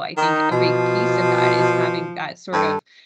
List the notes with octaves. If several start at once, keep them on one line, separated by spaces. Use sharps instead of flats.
D#3 D#4
B2 F3
G2 A4